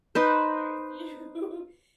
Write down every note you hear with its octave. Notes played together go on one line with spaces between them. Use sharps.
D#4 B4 C5